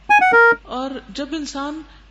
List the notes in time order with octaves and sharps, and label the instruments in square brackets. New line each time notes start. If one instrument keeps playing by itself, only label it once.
[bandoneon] G#5
F#5
A#4